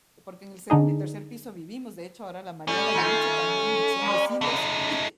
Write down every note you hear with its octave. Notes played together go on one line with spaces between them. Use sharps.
D3 D4 D#4 G#4
G3 A3 C#4
D#3 A3 F4
G3 A#3
C#3 A3 D#4